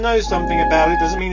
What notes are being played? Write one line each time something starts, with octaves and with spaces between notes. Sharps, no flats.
A#2 G3 C4 D#4 G#5
C2